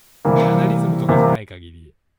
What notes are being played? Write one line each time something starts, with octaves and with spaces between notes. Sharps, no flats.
C3 E3 G3 A#3
C3 E3 G3 A#3